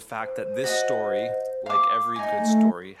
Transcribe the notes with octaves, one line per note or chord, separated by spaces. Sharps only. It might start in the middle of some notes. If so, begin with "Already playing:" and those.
C5
F#4 D#5
F5 D6
D#4 G#5
A3